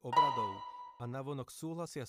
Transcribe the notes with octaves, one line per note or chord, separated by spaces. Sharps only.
A#5 B5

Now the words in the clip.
obradov a navonok súhlasia